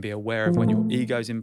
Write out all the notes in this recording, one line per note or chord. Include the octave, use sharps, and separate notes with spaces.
F3
A#2
A3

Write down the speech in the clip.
be aware of when your ego's in